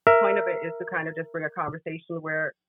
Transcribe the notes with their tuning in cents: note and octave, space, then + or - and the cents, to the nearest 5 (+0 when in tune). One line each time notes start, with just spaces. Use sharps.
A#4 +0 E5 +15